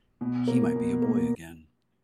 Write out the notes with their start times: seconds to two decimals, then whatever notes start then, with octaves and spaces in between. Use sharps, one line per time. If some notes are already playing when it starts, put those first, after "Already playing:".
0.21 B2
0.47 A#3
0.75 B2
1.02 A#3